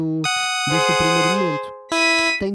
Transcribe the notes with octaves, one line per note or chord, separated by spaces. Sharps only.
F#5 D#6
G#4 C5
E4 B6 D#7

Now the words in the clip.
o, desde o primeiro momento. Tem